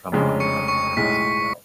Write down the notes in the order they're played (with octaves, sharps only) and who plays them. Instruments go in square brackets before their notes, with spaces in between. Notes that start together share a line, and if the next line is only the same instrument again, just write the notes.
[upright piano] F1 F2 C#3 G#3 D4
[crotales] C#6 C#7
C#6 C#7
[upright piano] B1 A2 G#3 [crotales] B6